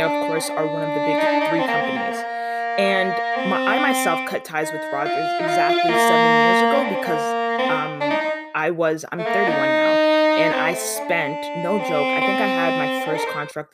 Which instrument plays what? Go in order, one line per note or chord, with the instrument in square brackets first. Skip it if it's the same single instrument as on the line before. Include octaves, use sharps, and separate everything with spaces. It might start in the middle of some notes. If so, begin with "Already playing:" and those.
Already playing: [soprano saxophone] D4
C4
D4
D#4
D4
D#4
D4
C4
A#3
C4
A#3
A#3
C4
D#4
F4
D#4
F4
F4
A#3
C4
D4
C4
A#3
C4
D4
D#4
D#4
A3
A#3
D#4
C4
A3
D4
C4
C4
C4
D4
A#4
C5